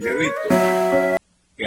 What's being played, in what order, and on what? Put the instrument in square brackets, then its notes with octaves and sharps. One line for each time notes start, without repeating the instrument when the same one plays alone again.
[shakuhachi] A#4
B4
C#5
D#5
[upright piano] F#3 [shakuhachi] E5
[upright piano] C#4